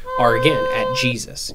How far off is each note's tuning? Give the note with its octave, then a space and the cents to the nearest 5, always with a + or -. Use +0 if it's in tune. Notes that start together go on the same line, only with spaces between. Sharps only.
C5 -25